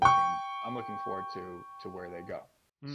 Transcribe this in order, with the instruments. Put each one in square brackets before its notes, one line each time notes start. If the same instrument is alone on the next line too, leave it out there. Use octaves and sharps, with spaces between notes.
[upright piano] G5 C#6